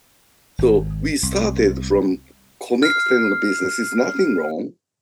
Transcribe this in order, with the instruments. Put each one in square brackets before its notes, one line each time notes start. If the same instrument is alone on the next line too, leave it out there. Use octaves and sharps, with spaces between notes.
[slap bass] G#1
C2
[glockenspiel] F6 C7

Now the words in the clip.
So we started from connecting the business. Is nothing wrong,